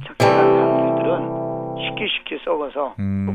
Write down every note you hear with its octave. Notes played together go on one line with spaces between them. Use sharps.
C3 E3 G3 A3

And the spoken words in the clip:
착색한 감귤들은 쉽게 쉽게 썩어서 음.